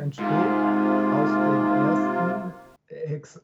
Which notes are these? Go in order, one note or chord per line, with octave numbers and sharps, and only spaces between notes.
G#2 C3 A#3 F4